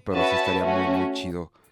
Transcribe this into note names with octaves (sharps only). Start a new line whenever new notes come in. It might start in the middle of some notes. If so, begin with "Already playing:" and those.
C#4 F#4 B4 E5 A5
A3 C#4 F#4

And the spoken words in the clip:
Pero sí estaría muy muy chido